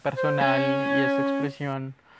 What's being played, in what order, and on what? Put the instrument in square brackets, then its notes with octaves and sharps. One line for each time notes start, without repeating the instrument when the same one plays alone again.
[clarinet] C5
[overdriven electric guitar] C#4 [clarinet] C#5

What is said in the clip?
personal y esa expresión